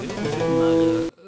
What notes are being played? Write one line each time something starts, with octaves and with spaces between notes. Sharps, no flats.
G3
G#3
D3
D#3
E3